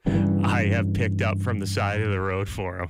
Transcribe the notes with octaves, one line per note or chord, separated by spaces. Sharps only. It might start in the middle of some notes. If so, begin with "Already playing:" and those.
G2 C#3 E3 G3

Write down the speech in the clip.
I have picked up from the side of the road for him.